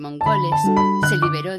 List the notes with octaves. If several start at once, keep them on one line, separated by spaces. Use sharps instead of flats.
A5
D3 B5
A5
G3 D4 F#4 A4
B5
D3 F#6
D6